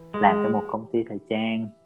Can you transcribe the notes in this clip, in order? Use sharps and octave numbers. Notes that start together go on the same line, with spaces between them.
G#3